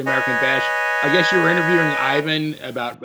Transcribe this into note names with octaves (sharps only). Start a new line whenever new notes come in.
B4 C#5 D#5 G#5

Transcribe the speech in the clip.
American Bash. I guess you were interviewing Ivan about